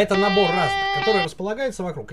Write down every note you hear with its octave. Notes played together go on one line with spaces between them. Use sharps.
G4
G4